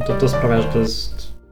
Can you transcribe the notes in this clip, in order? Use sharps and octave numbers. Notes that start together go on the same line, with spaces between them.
D#5
G3 D5
D#2 D5
D#2 C5